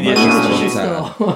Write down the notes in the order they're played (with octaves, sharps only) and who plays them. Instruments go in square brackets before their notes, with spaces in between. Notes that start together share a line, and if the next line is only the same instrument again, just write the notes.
[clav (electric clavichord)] B2 [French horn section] A3 C#4 D4 [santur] B3 E4 F#4 [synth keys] D#7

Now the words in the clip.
dieci anni.